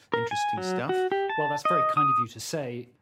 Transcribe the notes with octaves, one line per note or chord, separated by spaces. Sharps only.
A#4
G#5
F#3
F#4
G4
A5
D#5
D#6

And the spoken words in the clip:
interesting stuff. Well, that's very kind of you to say.